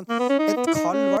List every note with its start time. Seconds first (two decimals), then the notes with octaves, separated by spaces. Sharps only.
0.09 A#3
0.19 B3
0.29 C#4
0.39 D#4
0.57 B3
0.67 E4
0.75 D#4
0.93 C#4